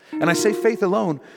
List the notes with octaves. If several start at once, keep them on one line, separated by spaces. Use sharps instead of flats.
D#4
A#4
F4
F#4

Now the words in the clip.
And I say faith alone